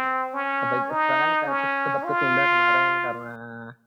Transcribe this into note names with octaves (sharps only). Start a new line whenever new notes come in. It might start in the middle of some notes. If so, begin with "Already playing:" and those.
Already playing: C4
C#4
D#4
C#4
F4